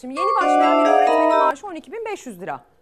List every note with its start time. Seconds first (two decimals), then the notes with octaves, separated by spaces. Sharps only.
0.17 C5 C#6 D6
0.41 D4 F#4 C5 D5 D#5 F#5
0.61 D4 C5 E5 A5 E6
0.85 G#4 D5 F5 F#5
1.07 D#4 A#4 D#5 E5 A#5 B5
1.30 G4 D#5 A#5 B5 E6